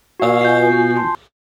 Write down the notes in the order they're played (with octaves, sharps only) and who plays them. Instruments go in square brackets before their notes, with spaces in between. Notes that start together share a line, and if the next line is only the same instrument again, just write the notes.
[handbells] F#4 F5
[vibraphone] F4 G#5 [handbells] G6 C7
[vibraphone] A5 C6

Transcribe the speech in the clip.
Um.